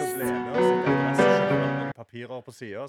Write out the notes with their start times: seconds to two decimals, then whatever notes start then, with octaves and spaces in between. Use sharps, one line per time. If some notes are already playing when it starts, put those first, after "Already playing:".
Already playing: F#4
0.22 B2
0.54 F#3 B3
0.86 C#3
1.18 G3 B3
1.50 C#3